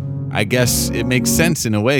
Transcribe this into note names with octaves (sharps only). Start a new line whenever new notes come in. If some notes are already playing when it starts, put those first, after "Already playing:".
Already playing: G#1 F#2 C#3
C#2 C#3 F3 A#3 C#4
D#2 C#3 F#3 A#3 C#4